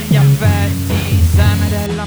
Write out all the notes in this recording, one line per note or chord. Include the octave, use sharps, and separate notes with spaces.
C#3
F#2
F#2
E2
E2
F#2